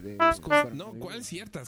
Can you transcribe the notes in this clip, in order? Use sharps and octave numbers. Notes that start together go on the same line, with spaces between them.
E4
D4